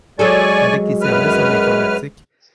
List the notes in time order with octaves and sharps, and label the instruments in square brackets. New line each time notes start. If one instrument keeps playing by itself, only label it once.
[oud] F#3 G#4 A4 [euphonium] G#3 [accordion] D5 G#5 C#6
[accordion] F#2 B4 F6